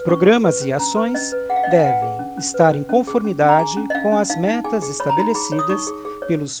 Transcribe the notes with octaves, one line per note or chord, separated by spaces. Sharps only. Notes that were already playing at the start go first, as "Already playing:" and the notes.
Already playing: B4
C#4 C#6
F4
B4
C#4
C#4 A#5
B4
C#4 D#5
B4
G#4 F#5
F5
D#5
C#4 F5
G#5
B4 F#5
G#4
C#4
C#4
B4
C#4
C#4
G#4
C#4
C#4
A#5
G#4 G#5
C#4
D#5
C#4 F5
C#4
D#4 F5
D#4
G#4 G#5
G#4
C#5 B5
A#5
D#4 B5
G#4 B5
C#5
D#6
D#4 C#6
G#4
G#4
C#5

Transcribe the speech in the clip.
programas e ações devem estar em conformidade com as metas estabelecidas pelos